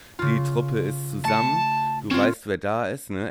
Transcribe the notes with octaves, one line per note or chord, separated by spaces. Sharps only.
C#3 F4
A3 A5 C#7
C4 C#4 F4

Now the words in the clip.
die Truppe ist zusammen, du weißt, wer da ist, ne.